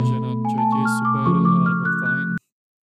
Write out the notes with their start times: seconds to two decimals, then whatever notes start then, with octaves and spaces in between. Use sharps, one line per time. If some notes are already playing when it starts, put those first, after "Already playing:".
Already playing: B2 A3 B5
0.45 G#5
0.58 A5
0.72 C#6
0.85 F6
1.05 D6
1.26 C#3 F3 A3 C#6
1.45 D6
1.66 F6
1.85 F#6
2.06 F#6